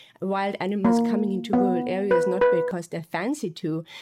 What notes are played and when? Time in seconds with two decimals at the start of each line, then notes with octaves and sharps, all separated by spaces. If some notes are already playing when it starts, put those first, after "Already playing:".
0.85 A#3
1.53 B3
2.11 B4
2.41 B4